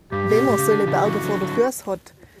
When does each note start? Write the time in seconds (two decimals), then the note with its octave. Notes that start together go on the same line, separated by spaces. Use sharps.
0.12 G2 G4
0.31 B2
0.49 A2
0.58 C#3
0.68 D3
0.87 C#3 E3
1.05 C#3 E3 F#4
1.24 D3 F#3
1.42 D3 F#3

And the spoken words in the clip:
wenn man solche Berge vor der Füße hat,